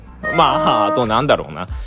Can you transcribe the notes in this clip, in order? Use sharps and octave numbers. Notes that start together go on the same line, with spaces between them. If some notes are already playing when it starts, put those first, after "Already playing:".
D#5
F5
F4
D#4